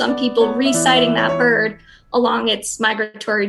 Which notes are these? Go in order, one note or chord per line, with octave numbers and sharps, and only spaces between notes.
B3 D5
B3 C#5
E5
E3 D5
E5
E3
C#5
C#5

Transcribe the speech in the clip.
on people resighting that bird along its migratory